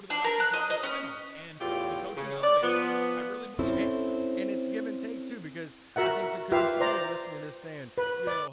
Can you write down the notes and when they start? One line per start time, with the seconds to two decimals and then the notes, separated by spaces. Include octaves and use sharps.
0.10 D4
0.24 A#4
0.40 F#6
0.53 D#5
0.70 D#5
0.83 C#4
1.61 E2 A2 F4 G4
2.16 C#3
2.43 D5
2.63 F3 B3
3.59 C4 C#4 E4 A4
5.96 F#4 A#4 E5 F#5
6.52 F4 G4 B4 E5 F5
6.80 C5 D5 A#5
7.98 B4
8.27 D5